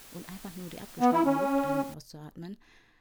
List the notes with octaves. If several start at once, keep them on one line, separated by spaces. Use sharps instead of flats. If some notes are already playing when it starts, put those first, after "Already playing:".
B3
E4
C#4